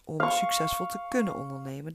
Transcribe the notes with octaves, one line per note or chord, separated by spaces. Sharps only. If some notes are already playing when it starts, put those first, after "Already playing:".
F5 C#6